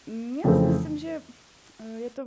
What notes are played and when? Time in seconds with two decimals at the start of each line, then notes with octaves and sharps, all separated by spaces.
0.44 F2 C#3 E3 A3 C4